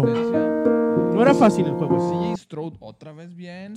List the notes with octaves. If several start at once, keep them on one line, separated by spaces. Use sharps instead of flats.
A#3
D#4
A#3
F3
F3
F3
F3